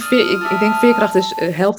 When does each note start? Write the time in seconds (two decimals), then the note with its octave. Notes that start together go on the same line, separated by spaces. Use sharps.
0.01 D4 D#6 F6
0.16 F4
0.41 A4 D5 E5 A5